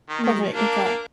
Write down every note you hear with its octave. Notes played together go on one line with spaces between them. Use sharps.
D#3
D#3
A#3 D4
A#3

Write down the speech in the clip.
或者一种